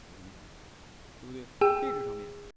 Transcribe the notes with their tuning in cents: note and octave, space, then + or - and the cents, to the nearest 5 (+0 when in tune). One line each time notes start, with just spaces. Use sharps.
G#4 -25 G5 +0 E6 +20